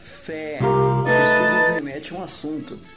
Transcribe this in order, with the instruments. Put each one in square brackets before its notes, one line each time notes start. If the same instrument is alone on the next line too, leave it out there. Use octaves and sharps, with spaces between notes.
[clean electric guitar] C2 F4 A#4 [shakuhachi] G4
[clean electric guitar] A3 D#4 [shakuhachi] B4 [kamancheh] D#5 A5 [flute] A6